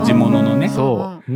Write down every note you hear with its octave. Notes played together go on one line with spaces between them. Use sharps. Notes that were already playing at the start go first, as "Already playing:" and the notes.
Already playing: C#3 G#3
D#4
C#4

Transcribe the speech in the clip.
ね地物のね。そう、うん。